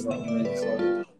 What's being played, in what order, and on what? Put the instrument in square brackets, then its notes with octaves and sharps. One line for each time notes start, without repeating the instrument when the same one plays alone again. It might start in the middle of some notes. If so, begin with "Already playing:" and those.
Already playing: [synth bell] B3
D3 E5
D5
G3 B4
A4
G3 F4